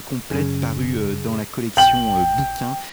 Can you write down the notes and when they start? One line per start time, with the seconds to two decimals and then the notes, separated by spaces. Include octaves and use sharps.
0.31 F#2 C#3 G#4
1.77 A#1 G5 F#7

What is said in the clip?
complètes parues euh, dans la collection Bouquin,